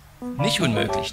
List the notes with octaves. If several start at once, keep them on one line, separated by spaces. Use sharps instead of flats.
B3
D3 D5 F5 B5
G2 E3 F3 E5
F4 A#4 B4 D#5
G4 C#5 E5 A5 D6